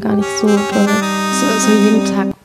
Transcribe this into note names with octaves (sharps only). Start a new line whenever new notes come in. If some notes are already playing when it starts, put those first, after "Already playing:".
Already playing: G4
G4
C#4
G4
C4
C#4
G3 C4
D4
G3 D#4
C4
C4
G3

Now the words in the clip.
gar nicht so dolle. So, so jeden Tag